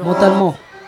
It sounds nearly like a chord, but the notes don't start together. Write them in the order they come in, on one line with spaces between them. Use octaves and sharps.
G3 E4 F#3 C#4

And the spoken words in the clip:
Mentalement.